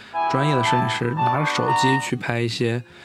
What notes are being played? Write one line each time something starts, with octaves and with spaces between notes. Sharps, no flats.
B3 E4 G4 G#5
A5
B3 D4 F#4 A5
A#5